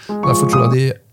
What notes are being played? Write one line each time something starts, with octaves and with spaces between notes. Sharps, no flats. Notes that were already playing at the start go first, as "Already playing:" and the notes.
G#3
F3 C#6
G#3
A#2 D#6